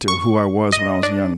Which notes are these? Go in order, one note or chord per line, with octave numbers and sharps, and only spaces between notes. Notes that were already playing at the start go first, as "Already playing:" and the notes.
C#6
D#5
D4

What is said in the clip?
to who I was when I was a young